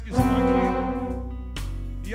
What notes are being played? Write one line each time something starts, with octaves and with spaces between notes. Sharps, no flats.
F#2 F#3 B3 C4